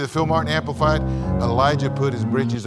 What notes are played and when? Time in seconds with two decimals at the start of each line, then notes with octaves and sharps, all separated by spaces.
0.14 F1 D#2
0.77 C2
1.19 C#2 F#2
1.63 G#2 C#3
2.16 A#2 A3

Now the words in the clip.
the Phil Martin Amplified? Elijah put his breeches